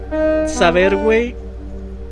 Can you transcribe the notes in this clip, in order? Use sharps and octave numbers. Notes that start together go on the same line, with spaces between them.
D#4
B3
D4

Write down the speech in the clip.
saber, güey,